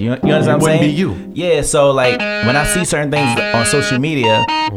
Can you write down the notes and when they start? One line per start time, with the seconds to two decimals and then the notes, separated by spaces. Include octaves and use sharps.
0.23 F#3 G3 C4 D#4 F4 G4
2.04 B3
2.20 G#3
3.16 A#2
3.37 G#3
4.24 A#5
4.48 D#4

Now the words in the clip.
Yeah. You, you understand It what I'm wouldn't saying? be you. Yeah. So like when I see certain things on social media, Mm.